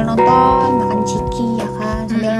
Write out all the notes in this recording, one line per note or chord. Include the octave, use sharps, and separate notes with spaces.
F#4 B4 A#5